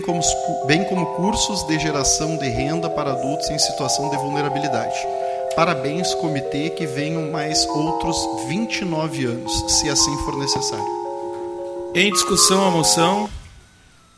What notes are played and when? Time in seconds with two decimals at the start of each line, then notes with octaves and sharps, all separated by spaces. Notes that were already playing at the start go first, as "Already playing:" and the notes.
Already playing: G4
0.08 C5 F5 G5
0.18 F5
0.26 C5 E5 F#5
0.44 C5 F5
0.61 G4
0.70 E5 F#5
0.79 C5
0.97 G4 A5 B5
1.14 C5
1.23 G#5 A#5
1.32 C5
1.49 C5
1.67 G4
1.76 F5
1.85 G4
1.93 E5
2.03 B4 F5
2.20 G#4 E5
2.38 G#4 F5
2.56 E4 E5 F#5
2.74 G#4
2.82 E5 F#5
2.92 D5
3.09 B4 F5
3.18 E5
3.27 B4 F5
3.44 B4 E5
3.62 D5 F5 G5
3.80 D5 G#5
3.89 F5 G5
3.97 G#4
4.03 A#5
4.15 C5 G5 A5
4.33 G4 F#5 G#5
4.50 C5 F5 G5
4.64 F5
4.68 C5 E5 F#5
4.86 C5 F5
5.04 G4 F5
5.13 E5
5.21 C5 F5
5.39 C5
5.48 E5
5.57 G4
5.74 C5
5.92 G4
6.01 E5 F#5
6.10 G4
6.28 C#5
6.45 A#4
6.63 G4
6.80 A#4
6.98 C#5
7.16 A#4
7.34 A#4 F5
7.51 E4 F5
7.69 E4 A5 B5
7.86 A#4 G#5 A#5
8.04 C#5 G5 A5
8.22 E4 G5 A5
8.40 E4
8.58 C5
8.75 E4
8.93 C5
9.11 E4
9.28 C5
9.46 E4 G#5 A#5
9.64 C5
9.72 G5 A5
9.82 E4
9.99 E4 A#5 C6
10.17 E4
10.25 A5 B5
10.34 G#4
10.46 A#5
10.52 G#4 G5 A5
10.69 F4
10.79 G#5 A#5
10.87 F4
11.05 C#5
11.23 F4
11.41 F4
11.58 C#5
11.76 F4
11.94 F4
12.12 F4 C#6 D#6
12.29 G#4
12.38 C6 D6
12.47 G#4
12.59 A5
12.64 C5 G#5 A#5
12.82 C5 F#5 G#5
13.00 G4 G#5 A#5